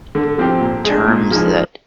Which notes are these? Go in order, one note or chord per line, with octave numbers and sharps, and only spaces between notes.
D3
F3 C4 G4
A#2
G#3 D4
A#2
F3 G#3 D#4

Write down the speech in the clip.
terms that